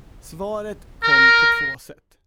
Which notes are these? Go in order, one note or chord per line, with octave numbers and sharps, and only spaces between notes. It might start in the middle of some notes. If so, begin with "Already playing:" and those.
A#4